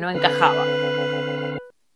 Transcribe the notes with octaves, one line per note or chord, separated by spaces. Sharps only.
D3 C4 B4 F5